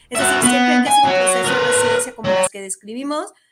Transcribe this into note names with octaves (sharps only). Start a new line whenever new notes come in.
F#4 E5
B3
G#5
F#3 C#5
A#4 B4
F#3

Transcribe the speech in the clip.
Es decir, siempre hay que hacer un proceso de residencia como las que describimos,